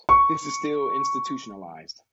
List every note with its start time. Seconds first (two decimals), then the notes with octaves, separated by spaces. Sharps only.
0.09 C#6